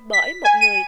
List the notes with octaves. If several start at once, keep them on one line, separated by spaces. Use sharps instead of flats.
B6
G#5
D#7